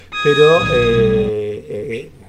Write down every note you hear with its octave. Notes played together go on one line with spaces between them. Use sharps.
D#6 G#6
B1 A2 D#3
B2 G3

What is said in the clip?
Pero, eh,